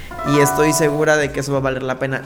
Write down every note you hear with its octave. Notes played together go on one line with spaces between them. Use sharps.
F4
E5
D5
B4
F#4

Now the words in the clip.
y estoy segura de que eso va a valer la pena.